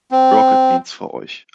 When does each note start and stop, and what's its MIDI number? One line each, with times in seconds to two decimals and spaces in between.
0.11 0.76 60